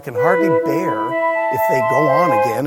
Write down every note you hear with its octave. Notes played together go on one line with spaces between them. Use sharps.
B4
E4
E4
B5
E5
A5
E5
C6
C5
G#5